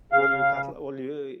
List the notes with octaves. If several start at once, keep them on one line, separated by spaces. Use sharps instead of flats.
C#3 F5
C#3